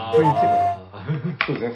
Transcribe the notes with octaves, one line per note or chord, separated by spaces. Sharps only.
A#4
A5
F5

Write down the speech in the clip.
雰囲気のそうですね。